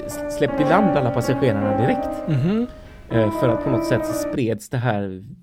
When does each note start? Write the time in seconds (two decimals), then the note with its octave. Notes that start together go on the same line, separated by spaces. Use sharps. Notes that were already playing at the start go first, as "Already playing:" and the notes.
Already playing: D4
0.11 D4
0.48 C#4
0.57 C4
0.67 C#4
0.77 D4
1.24 C#4
1.42 C#4
1.61 C4
1.70 C#4
1.79 D4
1.98 D#4
3.10 E4
3.23 E4
3.35 D#4
3.47 D4
3.62 D#4
3.67 E4
3.84 D#4
3.97 D#4
4.09 D4